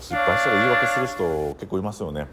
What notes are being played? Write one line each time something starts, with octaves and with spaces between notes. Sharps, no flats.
D4 C#5 F5